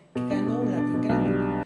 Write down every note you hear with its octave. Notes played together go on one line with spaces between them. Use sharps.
B2
D4
B2
B2
D4
B2
B1
G3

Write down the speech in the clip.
que ganó un Latin Grammy.